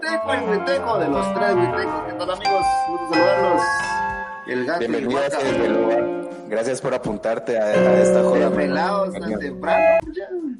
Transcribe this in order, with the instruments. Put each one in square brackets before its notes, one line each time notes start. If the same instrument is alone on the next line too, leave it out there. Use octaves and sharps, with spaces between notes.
[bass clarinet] A3
F#2
F#3
F4
F2
C#3
G3
A#3
B2
F2
D#4
G#2
[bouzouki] C5 [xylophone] G5
[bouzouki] B2 F3 F4 [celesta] C5 G6 B6 [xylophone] G#5
[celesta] C#6 G#6
[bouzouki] G3 A5
[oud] F3 C#4 D4
[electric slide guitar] F#3 C5 D5
[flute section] E5 F5 G#5